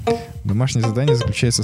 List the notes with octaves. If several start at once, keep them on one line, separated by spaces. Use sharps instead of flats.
A#3
C4
A#4
C5